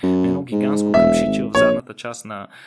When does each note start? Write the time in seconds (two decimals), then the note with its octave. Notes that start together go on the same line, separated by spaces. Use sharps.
0.03 F#2
0.52 G#2
0.94 E1 E5
1.26 G#1
1.55 A#1 C#5